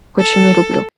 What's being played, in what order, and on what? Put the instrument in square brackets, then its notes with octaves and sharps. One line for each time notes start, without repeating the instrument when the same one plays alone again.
[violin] A4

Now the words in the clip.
очень не люблю.